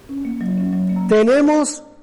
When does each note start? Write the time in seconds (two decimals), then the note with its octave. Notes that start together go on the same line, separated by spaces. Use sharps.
0.09 C#4
0.25 A#3
0.41 F#3
0.58 C#4
0.73 F#3
0.89 A#3
0.96 A#5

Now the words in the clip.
Tenemos